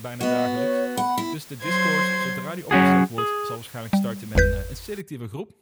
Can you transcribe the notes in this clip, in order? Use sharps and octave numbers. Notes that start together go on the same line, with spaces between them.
B3 F#4 D#5
C#5
F#5 B5
E4
F#3 C5 C6 G#6
F#3 C#4 F#4 G#4
G#4
G3
G1 E2 B4 G6